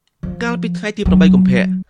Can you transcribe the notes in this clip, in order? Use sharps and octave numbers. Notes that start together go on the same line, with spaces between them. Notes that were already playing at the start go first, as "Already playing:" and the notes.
F3
F#3